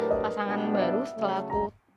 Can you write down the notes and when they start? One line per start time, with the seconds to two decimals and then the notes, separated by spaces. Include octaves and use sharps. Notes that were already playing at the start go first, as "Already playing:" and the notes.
Already playing: A2 F#3 A3 D4 G4 A#4 B4
0.10 D#5
0.46 B2 G3 B3 D4
0.74 D#5
0.80 E5
1.14 C#3 F#3 A3
1.50 A#5